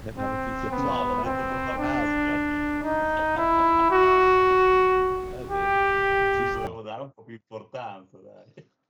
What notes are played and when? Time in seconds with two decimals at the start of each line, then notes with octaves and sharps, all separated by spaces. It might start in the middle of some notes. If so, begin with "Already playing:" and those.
0.19 C4
0.72 B3
1.25 C4
1.78 D4
2.84 D#4
3.38 E4
3.91 F#4
5.50 G4